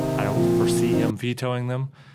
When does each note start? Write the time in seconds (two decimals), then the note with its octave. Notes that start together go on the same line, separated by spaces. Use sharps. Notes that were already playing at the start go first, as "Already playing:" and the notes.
Already playing: C3 D#3 C4 D#4
0.35 A#2 F3 C4
0.92 D#3 C4 D#4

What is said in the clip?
I don't foresee him vetoing them.